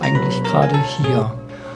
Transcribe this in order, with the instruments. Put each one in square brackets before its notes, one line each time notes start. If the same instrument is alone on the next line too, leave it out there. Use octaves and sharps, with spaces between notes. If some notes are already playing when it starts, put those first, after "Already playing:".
[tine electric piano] A#5
B2 F#3 B4 B5
A#4 A#5
G#5
A4 A5
G#4 G#5